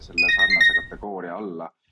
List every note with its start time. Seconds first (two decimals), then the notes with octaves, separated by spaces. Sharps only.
0.18 D#7
0.28 A#6
0.39 A#6
0.50 C7
0.61 A#6